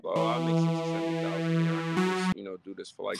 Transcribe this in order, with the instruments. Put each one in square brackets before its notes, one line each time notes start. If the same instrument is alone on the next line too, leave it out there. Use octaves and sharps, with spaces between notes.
[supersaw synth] E3
F#3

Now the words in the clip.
well, I make 60, 70,000, then I can just, you know, do this for like